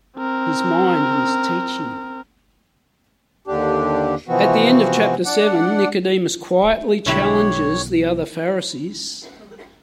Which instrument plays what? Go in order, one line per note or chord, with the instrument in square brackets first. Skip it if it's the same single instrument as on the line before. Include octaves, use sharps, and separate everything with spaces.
[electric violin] C4 A#4
[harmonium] D#2 D3 D4 G4
C3 E3 F3 B3 C4 F#4
D4 D5 F#5
[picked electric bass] B1 [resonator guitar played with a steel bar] D3 E4 G4 [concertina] C#5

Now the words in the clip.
his mind and his teaching. At the end of chapter 7, Nicodemus quietly challenges the other Pharisees